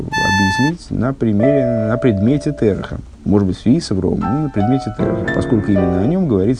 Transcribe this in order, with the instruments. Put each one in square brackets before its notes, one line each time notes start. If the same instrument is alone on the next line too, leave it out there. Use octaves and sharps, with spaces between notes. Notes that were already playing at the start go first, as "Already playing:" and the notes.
[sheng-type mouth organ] A5
[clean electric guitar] D5 E5
[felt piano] G5 A5 E6
D#5 F#5
F#1 A2 F3 E4 C5
D#2 C#3 F3 E5 A6
F#4 G4 B4 D5 D#5